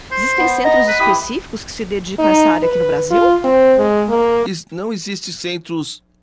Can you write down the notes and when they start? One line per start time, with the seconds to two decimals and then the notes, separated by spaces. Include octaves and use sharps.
0.11 C5
0.38 B3
0.65 D#5 A#5
0.88 B4
1.00 E4 G4 D#6
2.19 D#4
2.63 B4
3.10 F4
3.44 C4
3.78 G#3
4.09 A#3